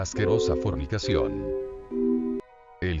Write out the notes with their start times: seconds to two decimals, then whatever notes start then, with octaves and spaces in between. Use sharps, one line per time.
0.14 C4 F#4 A4 C5 F#5
1.03 D4 G4 C5
1.91 B3 E4 G4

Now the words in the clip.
asquerosa fornicación. El